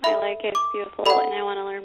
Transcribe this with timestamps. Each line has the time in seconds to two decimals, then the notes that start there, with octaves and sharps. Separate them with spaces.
0.04 A4 E5 B5
0.55 D6
1.06 A4 F#5 B5